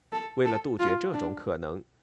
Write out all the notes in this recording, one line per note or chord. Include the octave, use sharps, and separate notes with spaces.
A4
A4
F4
D4